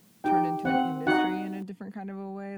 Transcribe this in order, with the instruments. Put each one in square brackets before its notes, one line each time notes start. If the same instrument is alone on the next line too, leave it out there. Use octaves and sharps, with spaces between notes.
[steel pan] D#4 G4 G5
C4 F#5
D#4 F#4 F#5